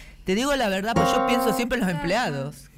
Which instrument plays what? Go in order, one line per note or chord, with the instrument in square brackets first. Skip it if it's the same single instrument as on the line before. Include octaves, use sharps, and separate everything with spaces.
[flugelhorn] C4 [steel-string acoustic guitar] A#4 C#5 F5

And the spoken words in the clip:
te digo la verdad, pues yo pienso siempre en los empleados.